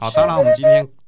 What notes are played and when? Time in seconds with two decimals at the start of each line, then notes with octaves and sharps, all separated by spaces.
0.15 D#5
0.37 C#5
0.45 D#5
0.63 D#5